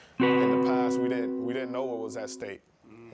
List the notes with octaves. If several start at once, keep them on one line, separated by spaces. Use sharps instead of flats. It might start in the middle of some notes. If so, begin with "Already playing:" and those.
C4 F#4 B4